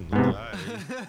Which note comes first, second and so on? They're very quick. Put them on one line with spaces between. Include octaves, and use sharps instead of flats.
G#2 B3 C3